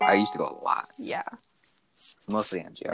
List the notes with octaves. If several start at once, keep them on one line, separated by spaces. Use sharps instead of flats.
G#4 F#5 G#5 B5 D#6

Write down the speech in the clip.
I used to go a lot, Yeah. mostly MGR.